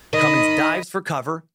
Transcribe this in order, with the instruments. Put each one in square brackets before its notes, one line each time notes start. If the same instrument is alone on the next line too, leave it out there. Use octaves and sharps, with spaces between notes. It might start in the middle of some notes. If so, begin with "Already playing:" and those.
[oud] D#3 [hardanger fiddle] D#5 B5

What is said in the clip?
Cummings dives for cover.